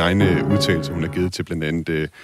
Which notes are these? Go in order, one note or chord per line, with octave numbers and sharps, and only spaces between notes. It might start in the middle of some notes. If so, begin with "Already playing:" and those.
Already playing: B4
D2 C#3 G3
C#5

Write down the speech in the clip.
egne øh, udtalelser, hun har givet til blandt andet øh,